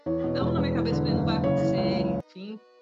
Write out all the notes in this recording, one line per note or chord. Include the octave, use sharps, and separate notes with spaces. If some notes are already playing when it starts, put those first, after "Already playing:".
E2 C#5
B2
E1
E1
E2
D3
F#1
F#1
C#3 C#5
E3
C#2
C#2